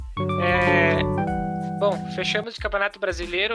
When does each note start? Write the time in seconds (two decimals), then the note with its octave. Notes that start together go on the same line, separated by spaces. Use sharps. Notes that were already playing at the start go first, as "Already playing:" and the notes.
0.17 G2 D3 F#3 C#6
0.29 D6
0.42 C#6
0.55 B5
0.67 G2 D3 F#3 A5
1.18 E3 G3 G5
1.27 F#5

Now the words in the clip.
É, bom, fechamos de Campeonato Brasileiro.